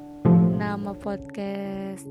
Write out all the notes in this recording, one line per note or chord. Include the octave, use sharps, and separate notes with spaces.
A2 C3 F3